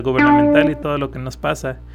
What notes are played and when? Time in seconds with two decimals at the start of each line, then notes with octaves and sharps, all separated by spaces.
0.19 D4